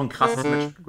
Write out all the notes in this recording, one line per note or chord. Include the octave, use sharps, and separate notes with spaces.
A#3
C3
D3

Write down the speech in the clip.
ein krasses Match mit